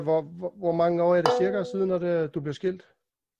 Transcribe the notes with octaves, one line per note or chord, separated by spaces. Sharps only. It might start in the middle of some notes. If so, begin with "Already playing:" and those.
B3